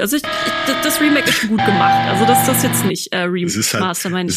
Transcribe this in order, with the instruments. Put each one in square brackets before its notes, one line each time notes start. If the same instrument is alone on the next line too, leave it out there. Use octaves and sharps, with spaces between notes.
[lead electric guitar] E4 D#5
[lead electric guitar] A#2 E3 [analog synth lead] G5